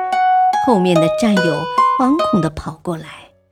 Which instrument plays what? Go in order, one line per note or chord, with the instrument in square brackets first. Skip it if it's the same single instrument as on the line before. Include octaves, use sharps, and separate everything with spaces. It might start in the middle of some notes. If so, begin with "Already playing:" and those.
Already playing: [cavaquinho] F#4
F#5
G#5
D#5
B4
C6
D#5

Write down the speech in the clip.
后面的战友惶恐地跑过来，